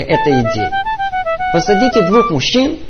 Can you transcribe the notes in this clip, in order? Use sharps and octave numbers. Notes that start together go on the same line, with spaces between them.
A5
G5
E5
F#5
G5
A5
G5
F#5
E5
F#5
F#5
E5
D6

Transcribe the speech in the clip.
этой идеи. Посадите двух мужчин,